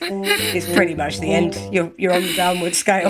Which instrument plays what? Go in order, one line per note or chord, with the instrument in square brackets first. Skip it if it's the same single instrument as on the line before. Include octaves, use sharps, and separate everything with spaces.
[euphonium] G3
[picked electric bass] G2
[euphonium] F3
[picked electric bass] F2
G2
F2
[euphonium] G3
[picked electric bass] G2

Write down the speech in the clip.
it's pretty much the end. You're you're on the downward scale.